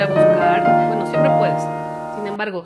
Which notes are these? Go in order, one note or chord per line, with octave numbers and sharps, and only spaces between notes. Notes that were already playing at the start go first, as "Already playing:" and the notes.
Already playing: D2 D3 F3 G#3 D5
D5
D2 D3 F3 G#3 D#4 D#5
D#5
F4 F5
D#2 D#3 A#3 D4 F4 F5
D#2 D#3 A#3 D4 D#5
F5